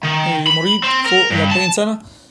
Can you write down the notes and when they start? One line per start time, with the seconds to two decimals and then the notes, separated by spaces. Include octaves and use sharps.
0.03 D#3
0.47 B5
0.84 C4
1.06 A#4
1.30 G2
1.51 A5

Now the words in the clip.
مريض فوق ال 40 سنة